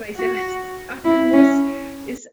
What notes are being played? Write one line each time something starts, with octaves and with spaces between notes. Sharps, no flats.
F#4
E4
C#4